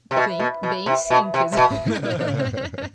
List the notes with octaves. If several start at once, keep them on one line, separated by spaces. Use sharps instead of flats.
C3
B2
B2
B2
C3
B2
C3
C3
B2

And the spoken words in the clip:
Bem, bem simples.